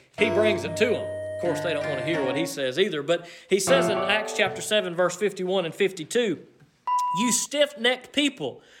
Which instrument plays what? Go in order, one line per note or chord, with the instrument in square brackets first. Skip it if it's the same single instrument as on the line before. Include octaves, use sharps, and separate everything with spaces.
[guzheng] G2 A#3 E4 [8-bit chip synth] F4 E5
[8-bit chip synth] D#5
[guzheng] D3
F4 G4
C#4 F#4 A#4
[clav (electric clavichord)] F3 G4 C#5 [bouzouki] B3 A4 E5
[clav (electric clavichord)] G4 C#5 D5
[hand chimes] B5